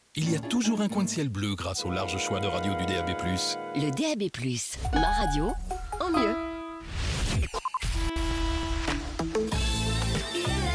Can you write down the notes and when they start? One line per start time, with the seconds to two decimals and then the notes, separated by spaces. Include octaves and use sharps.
0.22 D#2 A2 D3 D#3 C#4 D4
0.43 C#4 D4 E4 F4 G#4
0.63 G#3 A3 D4 E4 G#4
0.89 G#2 D#3 G3 A3 A#3
1.77 A#2 D#3 G#3 B4 F5 F#5
4.93 F#5 G#5
6.14 E4 D#6
7.94 E4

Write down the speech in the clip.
il y a toujours un coin de ciel bleu grâce au large choix de radio du DAB+. Le DAB+, ma radio, en mieux.